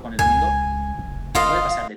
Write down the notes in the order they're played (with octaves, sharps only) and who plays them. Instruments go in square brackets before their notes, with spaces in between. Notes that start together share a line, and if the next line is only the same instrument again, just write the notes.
[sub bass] C#2 [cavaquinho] G#5
[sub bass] F1
[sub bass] G1 [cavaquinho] F4 D#5 F5